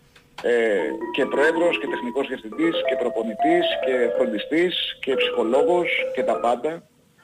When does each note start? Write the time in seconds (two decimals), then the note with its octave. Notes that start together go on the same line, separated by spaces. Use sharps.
0.79 E4
1.01 F4
1.22 G#4
1.33 F4
1.44 E4
1.55 E4
1.66 G#4
1.87 F4
2.52 G#4
2.63 A4
2.74 C5
2.85 E5
2.96 E5
3.39 F5
3.50 E5
3.61 E5
3.72 D5
3.82 C5
3.93 B4
4.04 D5
4.15 C5
5.12 B4
5.23 A4
5.34 G#4
5.45 A4
5.55 B4
5.77 C5
5.99 C5
6.20 C5
6.34 A4